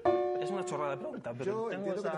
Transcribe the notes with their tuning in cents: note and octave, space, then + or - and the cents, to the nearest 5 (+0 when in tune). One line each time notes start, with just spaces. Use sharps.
F#4 -40 D5 +0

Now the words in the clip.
Es una chorrada de pregunta, pero Yo tengo entiendo que esa...